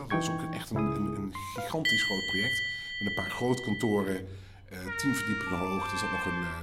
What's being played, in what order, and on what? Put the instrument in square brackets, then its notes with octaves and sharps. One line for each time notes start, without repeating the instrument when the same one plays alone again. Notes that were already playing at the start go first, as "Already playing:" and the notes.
[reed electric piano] E3 D#4 G5 C#6 G#6
C#2 E4 G#4 D#6
C6
B4 F5
[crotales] B6 G7
[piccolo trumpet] A#4
[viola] A5 D6
[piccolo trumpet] C5